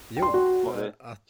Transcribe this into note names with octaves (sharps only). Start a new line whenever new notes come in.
G5
C6
D5
F#4